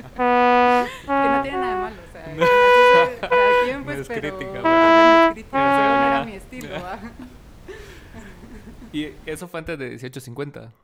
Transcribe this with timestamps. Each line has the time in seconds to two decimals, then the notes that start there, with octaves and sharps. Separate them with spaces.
0.19 B3
1.09 C#4
1.53 F#4
2.42 B4
3.31 B4
4.65 E4
5.55 C#4